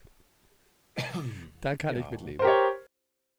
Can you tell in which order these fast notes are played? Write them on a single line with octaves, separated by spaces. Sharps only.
C5 A#4 G4 C#5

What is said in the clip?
da kann ja. ich mitleben.